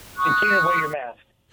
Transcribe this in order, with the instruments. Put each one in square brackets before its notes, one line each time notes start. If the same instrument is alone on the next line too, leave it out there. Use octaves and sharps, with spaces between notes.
[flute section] C#6 D#6 F#6